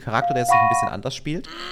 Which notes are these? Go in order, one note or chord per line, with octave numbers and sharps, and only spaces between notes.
F5
F5 F#5 B5 C#6 A#6 D#7